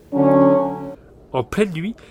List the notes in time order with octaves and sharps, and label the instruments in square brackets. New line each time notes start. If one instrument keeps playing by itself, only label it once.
[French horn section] D2 D3 F#3 C#4